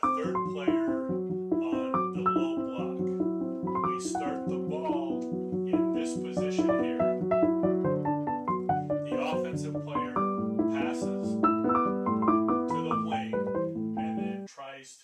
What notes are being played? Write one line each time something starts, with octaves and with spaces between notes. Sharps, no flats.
C4 D6
F#3
C6
F#3
E4
C4
F#3
F#3
E4
C4
F#3 D6
F#3
E6
E4
C4
F#3
F#3
E4
C4
F#3 B5
C6
F#3 D6
E4
F#5
C4
F#3
F#3
E4
B3
F#3
F#3
E4
B3
F#3
F#3 D5
E4
D5
B3
F#3 E5
F#3
E5
E4
F#3 D5
D3 C5
D4 A5
B3 A5
F#3 C6
D3 F#5
D4 D5
B3 C5
F#3 C5
D3
D4 D5
B3 C6
G3 D6
A2
E4
B3
G3
A2
E4 E6
B3 E6
D6
G3
A2 C6
C6
E4 D6
B3 D6
E3 B5
A2 D6
A2 G5
G3 B4
B4
E3 C5
A2
A2 G5
G3